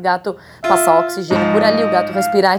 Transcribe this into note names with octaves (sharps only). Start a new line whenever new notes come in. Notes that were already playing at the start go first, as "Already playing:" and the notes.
F4 E5
G#2 F3 D#5
F5